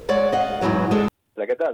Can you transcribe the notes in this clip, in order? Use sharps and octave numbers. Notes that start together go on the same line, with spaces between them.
G#3 C#5 D5 F#5
D#5 F5 F#5
E2 G#2 E3 F#3 B3
G#3 D4 A4